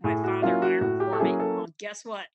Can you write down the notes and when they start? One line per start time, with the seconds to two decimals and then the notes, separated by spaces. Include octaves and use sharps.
0.04 A2 G#4
0.24 F#4
0.42 F#3 A#3 C#4 E4 F4
0.62 F#4
0.81 A2 F#4
1.00 G4
1.13 A4
1.20 F#3 A#3 C#4 E4 G#4
1.40 A4